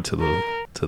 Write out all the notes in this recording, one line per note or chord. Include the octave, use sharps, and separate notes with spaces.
A#4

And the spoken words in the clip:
to the to